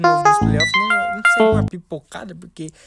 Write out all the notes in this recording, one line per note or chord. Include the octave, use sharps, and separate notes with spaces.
F4
G#4
A1
B6
C6
F5
F5
A3
G#1